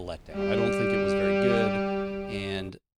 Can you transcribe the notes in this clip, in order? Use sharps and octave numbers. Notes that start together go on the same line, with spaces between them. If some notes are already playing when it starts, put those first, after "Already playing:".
G3 G4